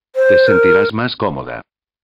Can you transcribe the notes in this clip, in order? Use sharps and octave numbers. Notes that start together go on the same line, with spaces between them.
C5
A#4